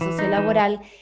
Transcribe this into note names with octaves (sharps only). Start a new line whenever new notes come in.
E3
D#4
E3